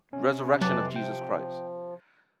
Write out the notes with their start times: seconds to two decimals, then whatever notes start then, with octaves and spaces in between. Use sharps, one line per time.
0.13 C3 C#4
0.61 F2 E3 F#3 G4 A5 F#6 A6
0.96 F3 G5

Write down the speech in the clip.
resurrection of Jesus Christ.